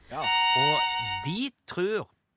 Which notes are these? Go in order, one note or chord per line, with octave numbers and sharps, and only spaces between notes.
F#5 A#5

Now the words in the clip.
Ja. Og de tror